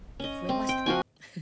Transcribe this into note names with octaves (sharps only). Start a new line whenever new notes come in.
C#4 D#5
C4
G5
F3 F4 F#4 G#5